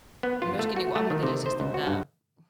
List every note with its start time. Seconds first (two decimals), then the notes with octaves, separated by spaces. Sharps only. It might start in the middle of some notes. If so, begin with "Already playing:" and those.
0.23 B3
0.42 F4
0.59 A3
0.76 F#4
0.96 A3
1.10 D#3
1.23 C3
1.46 C5
1.60 C#2
1.74 F#4
1.87 G2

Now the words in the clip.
Ja myöskin niin kuin ammatillisesti tämä